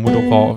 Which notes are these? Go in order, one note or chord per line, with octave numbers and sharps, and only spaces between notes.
B3